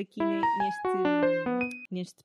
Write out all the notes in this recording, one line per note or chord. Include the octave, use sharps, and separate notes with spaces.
E4
A#5
G#5
F#4
D4
C5
B3
D#7